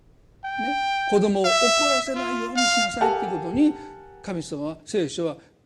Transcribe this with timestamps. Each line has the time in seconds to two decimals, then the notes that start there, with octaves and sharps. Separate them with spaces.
0.45 G5
1.45 E5
2.16 F4
2.56 F5
3.01 G4 A4 A#4 F#5 G#5 A5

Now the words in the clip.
ね、子供を怒らせないようにしなさいということに神様は聖書は